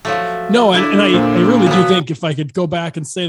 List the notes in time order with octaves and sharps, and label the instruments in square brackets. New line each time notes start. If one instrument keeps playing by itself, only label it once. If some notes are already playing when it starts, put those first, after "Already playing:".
[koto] F3 F#3 A3
[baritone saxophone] D3 [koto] D4 E4
[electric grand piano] A#2 C5
[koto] F3 B3 [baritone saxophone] F#3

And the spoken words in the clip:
No, and, and I, I really do think if I could go back and say